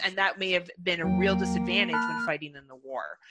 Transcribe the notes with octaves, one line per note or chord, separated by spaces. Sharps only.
E2 F#3 A#3 G5
A5 B5 F6 F#6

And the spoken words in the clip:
and that may have been a real disadvantage when fighting in the war.